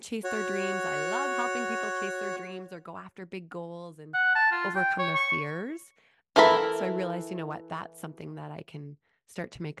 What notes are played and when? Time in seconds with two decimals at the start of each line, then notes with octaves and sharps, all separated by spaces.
0.24 F#4 C#5
4.14 F#5
4.35 A5
4.52 F4
4.76 G5
4.99 C#5
5.15 C#6
6.36 E3 E4 A4 A#4 B5